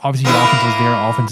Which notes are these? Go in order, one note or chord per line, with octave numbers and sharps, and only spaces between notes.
A#3 B3 E4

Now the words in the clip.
obviously, your offense was there. Offense